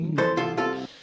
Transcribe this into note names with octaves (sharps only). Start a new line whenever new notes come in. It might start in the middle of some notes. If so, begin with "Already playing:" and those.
E3 A4 C5
C2 F4 A4
C3 F4 A4